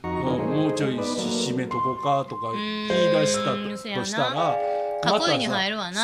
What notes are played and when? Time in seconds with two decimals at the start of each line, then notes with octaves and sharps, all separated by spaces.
0.04 F2 D#4 F#4 A#5 C#6
0.26 C#3 F3 D4 D#4 G#4 A#4
0.38 G#3 A3 D#4 G#4 C5
0.98 B3 D#4 B4 D5
1.18 F#3 A3 A#3
1.71 C6
2.90 C5
3.34 E6
4.36 G#4 D5 F5 G5 G#5